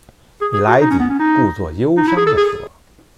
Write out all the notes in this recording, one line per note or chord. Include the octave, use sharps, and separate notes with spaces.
G#4
G#4
F#4
D#4
C#4
B3
C#4
D#4
D#4
E4
G#4
A4
G#4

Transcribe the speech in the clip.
米莱迪故作忧伤地说